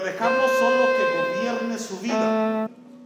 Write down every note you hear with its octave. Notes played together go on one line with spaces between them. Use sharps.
C5
A3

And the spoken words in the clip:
dejarlo solo que gobierne su vida.